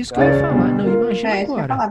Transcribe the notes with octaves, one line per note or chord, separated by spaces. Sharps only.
C#2 G#4 C#5 D5 A6
D2 B2 G3
A#3 F4